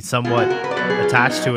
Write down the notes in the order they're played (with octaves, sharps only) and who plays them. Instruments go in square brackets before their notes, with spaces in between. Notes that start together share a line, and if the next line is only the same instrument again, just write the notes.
[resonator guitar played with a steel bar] B2 G#3 F4
F#4
A#4
B4
D5
B2 F#3 B4
G#4
F4
B3
A#2 F#3 D#4